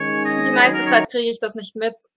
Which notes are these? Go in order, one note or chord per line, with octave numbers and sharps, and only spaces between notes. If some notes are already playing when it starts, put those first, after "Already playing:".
Already playing: D#3 G#3 C#4 C#5
D#5
D#3 F#3 D#4 G#4
A#4
C#5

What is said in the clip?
die meiste Zeit kriege ich das nicht mit